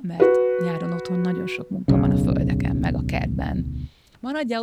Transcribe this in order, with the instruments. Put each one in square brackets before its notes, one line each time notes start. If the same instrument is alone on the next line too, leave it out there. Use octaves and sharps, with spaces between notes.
[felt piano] F#4 B4
[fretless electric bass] D1 B1 C#3